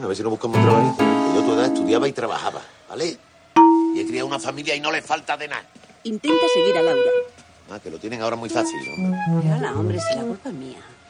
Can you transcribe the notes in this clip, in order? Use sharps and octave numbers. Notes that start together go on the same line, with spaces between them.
A2 C3 E3 F#3 A3
C3 D#3 G#5 A5
A3 A#3 C#4 D#4 E4 G#4
E4 A#5
B4
E4
A#5
D7
F#3
G#5
E3
D#3
G#4
G#2
E5
A#3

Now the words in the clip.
A ver si nos buscamos un trabajito, ¿eh? Que yo a tu edad estudiaba y trabajaba, ¿vale? Y he criado una familia y no le falta de nada. Intenta seguir a Laura. Ah, que lo tienen ahora muy fácil, hombre. Pero la hombre, si la culpa es mía.